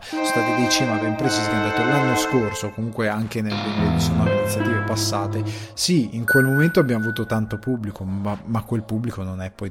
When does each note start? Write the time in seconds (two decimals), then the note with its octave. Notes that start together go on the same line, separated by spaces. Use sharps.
0.12 D#4 C5 G5
1.23 A4 C5 F#5
3.52 G#2 F4
3.78 E2
4.26 C5
4.60 E4
6.28 F#6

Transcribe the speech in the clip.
Sono stati dei cinema ben precisi che hanno detto l'anno scorso, comunque anche nel 2019, iniziative passate, sì, in quel momento abbiamo avuto tanto pubblico, ma, ma quel pubblico non è poi